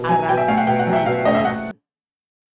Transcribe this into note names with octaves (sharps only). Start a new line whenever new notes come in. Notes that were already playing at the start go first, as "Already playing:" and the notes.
Already playing: B2
F#3 G#5
B2 G5
E5
A3 F5
F#5
B2 G5
F#5
F#3
E5
B2 F5
A3 D#5
E5
A3 F#5